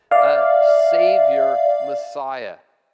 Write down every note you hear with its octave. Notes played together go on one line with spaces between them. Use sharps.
D5 E5 F5